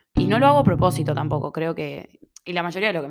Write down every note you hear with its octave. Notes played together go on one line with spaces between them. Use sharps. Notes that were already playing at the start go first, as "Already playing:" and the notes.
A#2 D3 B3 D4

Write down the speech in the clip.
Y no lo hago a propósito tampoco, creo que, y la mayoría de los que